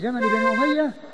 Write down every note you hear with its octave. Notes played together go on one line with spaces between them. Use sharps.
C5